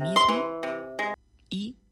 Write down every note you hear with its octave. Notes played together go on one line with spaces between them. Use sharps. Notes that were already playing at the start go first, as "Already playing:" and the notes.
Already playing: C3
C6
E3
C3
G#3